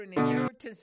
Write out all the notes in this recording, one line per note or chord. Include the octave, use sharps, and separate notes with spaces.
B2 D3